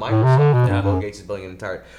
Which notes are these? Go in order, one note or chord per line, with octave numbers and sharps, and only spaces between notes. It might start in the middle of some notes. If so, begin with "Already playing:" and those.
A2
C3
D3
B2
G2
G2
F#2